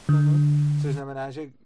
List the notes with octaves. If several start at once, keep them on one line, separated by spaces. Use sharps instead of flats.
D3